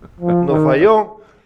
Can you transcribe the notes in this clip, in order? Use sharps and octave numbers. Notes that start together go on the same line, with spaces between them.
F3
D#3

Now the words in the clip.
no falló,